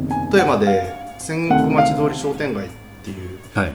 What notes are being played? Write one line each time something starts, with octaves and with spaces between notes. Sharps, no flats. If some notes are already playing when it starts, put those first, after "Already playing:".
Already playing: F#1 E2 C3 D#3
G#5
F#5
F5
D2 C3 D#3 F#5
F5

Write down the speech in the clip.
富山で戦国町通り商店街っていうはい。